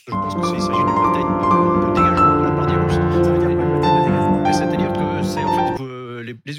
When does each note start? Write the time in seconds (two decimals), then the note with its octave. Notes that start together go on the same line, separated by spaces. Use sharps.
0.12 G2 C6
0.36 F3
0.43 D6
0.58 G2
0.73 C6
0.82 G2
0.87 A#5
0.96 C6
1.04 F3 D6
1.28 G2
1.43 C6
1.51 F3 D6
1.74 G2
1.97 F2 E6
2.17 D3 E6
2.44 D3
2.67 F2
2.90 F2
3.14 F3
3.37 F2
3.60 D3
3.83 F3 A5
4.07 G2
4.29 G2
4.45 G5
4.54 F3
4.76 G2
4.99 G2
5.22 G2
5.37 A#5
5.46 F3 A5
5.58 G5